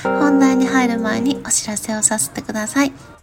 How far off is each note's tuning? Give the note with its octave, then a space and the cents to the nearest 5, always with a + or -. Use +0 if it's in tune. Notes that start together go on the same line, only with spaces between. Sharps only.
G3 -20 C4 +0 A#4 +0